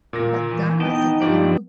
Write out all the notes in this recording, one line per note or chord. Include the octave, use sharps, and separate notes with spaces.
A#2 A#3 A#6
E3
B3 D#4 D#5 G5 A5
G2 F3 C4 G4 D5